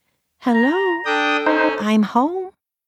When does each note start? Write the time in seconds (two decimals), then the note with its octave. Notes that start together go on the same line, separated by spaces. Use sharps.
0.54 A#5
1.06 D4 A4 G5 D#6
1.46 C#4 D#4 C5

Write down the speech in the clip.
Hello, I'm home,